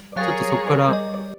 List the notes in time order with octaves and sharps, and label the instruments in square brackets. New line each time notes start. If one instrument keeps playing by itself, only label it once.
[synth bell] F#3 F5 A6 [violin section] G#4 A#4 C#5
[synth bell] G3 D#5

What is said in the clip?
ちょっとそこから